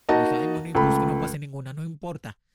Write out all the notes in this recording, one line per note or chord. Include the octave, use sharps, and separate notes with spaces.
A#3 D#4 F#4 D#5 A5
C#2 A3 B5